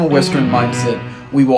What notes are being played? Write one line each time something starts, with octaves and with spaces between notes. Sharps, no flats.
F#3
F#3
D#3
G#2
B2
B2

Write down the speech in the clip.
a Western mindset, we will